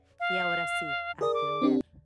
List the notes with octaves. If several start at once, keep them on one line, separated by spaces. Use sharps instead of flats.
F5
G#4 A#4 D5 D#6
D6
C4 D4 G4